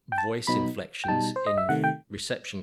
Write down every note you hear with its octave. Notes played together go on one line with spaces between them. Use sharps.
G5
A5
B2 F#3 B3 D#4 B5
G5
B2 G3 D#4 A5
C5
D#5
E5
C3 D#3 A3 F#5
G5